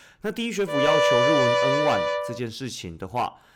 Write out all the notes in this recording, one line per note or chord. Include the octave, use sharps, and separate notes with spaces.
B4 D5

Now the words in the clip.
那第一学府要求日文 N 万这件事情的话，